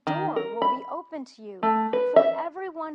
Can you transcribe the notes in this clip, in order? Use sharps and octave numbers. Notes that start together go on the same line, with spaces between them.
D#3
A#4
B5
A3
B4
E5